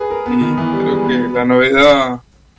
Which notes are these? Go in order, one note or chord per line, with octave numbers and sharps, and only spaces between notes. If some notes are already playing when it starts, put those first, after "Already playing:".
Already playing: G#4 B4
A#4
B3
D#3
E3
G3
G#3
B3